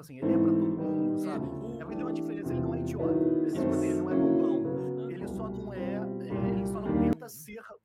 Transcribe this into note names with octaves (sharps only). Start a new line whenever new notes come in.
G#2 E3 A3 C4 E4
D#3 G3 B3 D#4
D2 C#3 F3 A3
E3 A3 D4 G4
E2 C3 F3
D#3 F#3 B3 E4
F#2 D#3 F#3 A3 C4
D3 F#3 A#3 C#4 E4
C#3 F#3 B3
C2 B2 G3
B2 G3 C4 F4
C2 A#2 G3 A#3
D#2 D#3 G3 A#3 D4